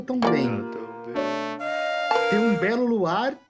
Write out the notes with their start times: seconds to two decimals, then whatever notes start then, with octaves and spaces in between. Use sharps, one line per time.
0.22 D3 G#3 A#3 F4 G4 D5
1.15 A3 D4 C#5
1.61 D#5 F5
2.11 A#4 B4 A5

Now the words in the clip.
tão bem. Tá tão bem. Tem um belo luar